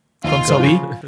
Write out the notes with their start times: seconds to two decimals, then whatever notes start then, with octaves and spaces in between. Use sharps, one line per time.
0.24 D#2 F4
0.59 C#3 F3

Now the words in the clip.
con Claro. Sobi,